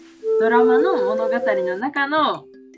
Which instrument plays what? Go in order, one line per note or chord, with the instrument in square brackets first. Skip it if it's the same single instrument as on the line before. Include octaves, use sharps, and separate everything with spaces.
[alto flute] A4
A4
B4
C5
C5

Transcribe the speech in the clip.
ドラマの物語の中の